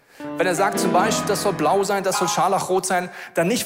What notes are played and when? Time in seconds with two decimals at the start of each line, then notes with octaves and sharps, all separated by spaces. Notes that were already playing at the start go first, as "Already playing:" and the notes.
0.20 D3 D4
0.54 G4 F5
0.73 E3 G3 G#3 A#3 C4 E4
1.03 G1 E3 B3 D4 D#5
2.13 G5 G#5 B5 C6 D#6 F6